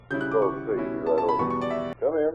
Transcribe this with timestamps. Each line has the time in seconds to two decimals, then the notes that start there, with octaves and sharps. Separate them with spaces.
0.10 C#3 G3 C#4 E4 G6
0.21 F#6
0.32 D6
0.42 C#6
0.75 B2 G3 C#4 E4
1.06 A5
1.18 A5
1.29 B5
1.39 E2 B2 G3 B3 C#6
1.50 C#6
1.61 D5
1.70 E5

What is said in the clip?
He called to see you. Be right over. Come in.